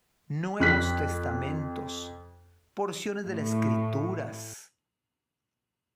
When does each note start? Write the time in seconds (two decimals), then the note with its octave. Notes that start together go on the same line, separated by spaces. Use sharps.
0.60 F2 F#6 B6
3.25 A2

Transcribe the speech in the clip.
Nuevos Testamentos, porciones de las Escrituras.